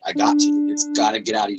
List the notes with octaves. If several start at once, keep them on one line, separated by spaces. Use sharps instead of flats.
D4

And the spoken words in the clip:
I got to. It's got to get out of you